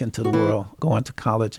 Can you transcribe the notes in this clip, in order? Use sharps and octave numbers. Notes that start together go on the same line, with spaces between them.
F#4
E3 E4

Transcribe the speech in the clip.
into the world, going to college